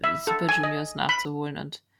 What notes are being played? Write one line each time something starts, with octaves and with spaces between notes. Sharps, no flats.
E5
A4
G#5
D#5
B5